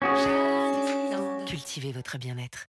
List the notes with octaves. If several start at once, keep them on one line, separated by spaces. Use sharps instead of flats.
C#4 F#4 G#4